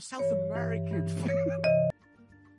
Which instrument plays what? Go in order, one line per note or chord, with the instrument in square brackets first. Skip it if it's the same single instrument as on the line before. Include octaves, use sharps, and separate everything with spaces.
[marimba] G2 E3 C#5
G2 E3
G2 E3
G2 E3 C#5
C3 E3 D#5